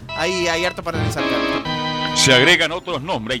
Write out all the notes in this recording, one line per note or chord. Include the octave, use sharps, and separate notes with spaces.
E5 B5
F2 A2 G3
C4 C#4 D#4 E4 G#4 D5
D#3 B3 G5 B5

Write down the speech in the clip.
ahí, hay harto para analizar, Carlos, también. Se agregan otros nombres.